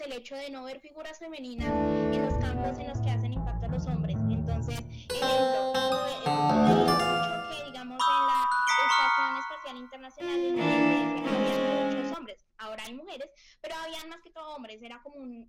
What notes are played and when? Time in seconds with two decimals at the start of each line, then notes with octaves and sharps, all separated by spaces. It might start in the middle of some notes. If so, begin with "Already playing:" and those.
1.58 D#2 E3 A3 D4
2.30 E2 A#2
2.49 C3 B3
2.95 A2
3.36 G#1 E3
3.67 D2 D#3 F3
4.13 A2 D#3 A3
4.33 D#2
4.47 D2 A#2
5.10 B4
5.22 C4
5.75 C4
5.92 D#6
6.26 D3
6.50 D2
6.67 E2
6.88 D5
7.00 F5
8.00 B5 C#6 D#6 E6 G6
8.52 F#6
8.67 A#5 D#6 B6 C#7 D7 G7
8.89 A#5 C6 C#6 F6 C#7
10.20 F4
10.55 E3 A#3 D4
11.21 G#3 C4 C#4